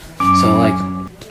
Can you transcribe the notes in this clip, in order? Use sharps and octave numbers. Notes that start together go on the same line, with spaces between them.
F#2 C#4 D6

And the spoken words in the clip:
So like,